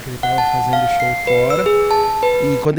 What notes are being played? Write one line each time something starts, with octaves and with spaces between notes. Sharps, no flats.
F#5
A5
F5
C7
B4
E6
G#4
A5
B4